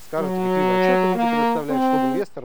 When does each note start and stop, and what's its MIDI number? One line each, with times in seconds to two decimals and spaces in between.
0.19 1.13 54
1.15 1.53 58
1.70 2.16 60